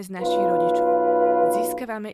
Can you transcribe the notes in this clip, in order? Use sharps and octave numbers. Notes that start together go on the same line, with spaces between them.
B1 F4 B4